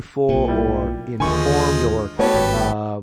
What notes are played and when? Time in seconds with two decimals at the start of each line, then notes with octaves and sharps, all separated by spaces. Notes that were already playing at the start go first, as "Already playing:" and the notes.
0.29 B1 A#2
0.48 G3 E4
1.20 D#2 D3 F3 G#3 G#5 C#6
2.19 A3 B3 F#4 G4 A4 B4 C#5
2.34 G#1 G2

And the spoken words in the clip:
for, or informed or uh,